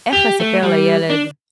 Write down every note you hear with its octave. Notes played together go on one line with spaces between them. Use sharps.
G4
A3
G3
D4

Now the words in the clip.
איך לספר לילד